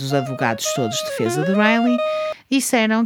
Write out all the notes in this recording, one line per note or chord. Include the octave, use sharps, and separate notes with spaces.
F5
D#5
D#5
C#5
D#5
F5
D#5
C#5
A4
F4
F#4
C#5
D#5
D#5
F5
D#5
D#5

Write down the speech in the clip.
os advogados todos de defesa de Riley, disseram